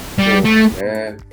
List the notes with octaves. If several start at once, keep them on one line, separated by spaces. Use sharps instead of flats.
G3
A3